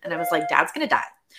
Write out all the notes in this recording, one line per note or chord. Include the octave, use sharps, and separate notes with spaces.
D5
C5
F5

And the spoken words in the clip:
And I was like, Dad's gonna die.